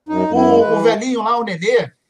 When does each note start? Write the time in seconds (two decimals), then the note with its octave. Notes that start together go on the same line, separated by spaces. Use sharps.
0.09 F#2 D#4
0.28 F#2
0.35 E4
0.48 G#3
0.61 B4
0.67 E3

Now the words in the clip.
o, o velhinho lá, o Nenê,